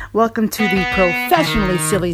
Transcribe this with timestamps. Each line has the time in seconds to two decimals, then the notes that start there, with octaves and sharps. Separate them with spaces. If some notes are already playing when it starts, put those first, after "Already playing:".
0.60 B3
0.77 B3
1.37 E3
1.46 D#3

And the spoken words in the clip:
Welcome to the Professionally Silly